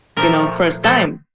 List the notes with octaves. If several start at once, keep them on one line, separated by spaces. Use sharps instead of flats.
A#2 F3 A3 A#4
A#2 F3 A3 A4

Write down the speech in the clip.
you know, first time.